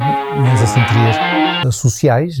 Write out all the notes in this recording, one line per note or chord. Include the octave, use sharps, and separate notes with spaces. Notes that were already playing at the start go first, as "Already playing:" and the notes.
Already playing: C#3
C3
G#2
A#2
C#3
D#3
F3
D#3
F3